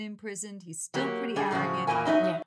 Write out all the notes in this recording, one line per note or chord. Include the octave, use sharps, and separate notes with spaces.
F#3 A#3 G4
G3 D4 G#4
A2 C#3 F3 F#4
E2 A#2 E3 A#3 G#5
F#3 D#4 D#5 E5